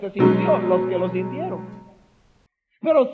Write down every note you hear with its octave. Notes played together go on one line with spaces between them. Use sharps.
B2 F#3 G#3 C#4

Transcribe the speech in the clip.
se sintió los que lo sintieron. Pero